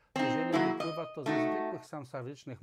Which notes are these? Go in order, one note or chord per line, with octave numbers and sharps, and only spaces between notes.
C4 D#4
F#3 A#3 E4 G#4
D#5
A3 D#4 F#4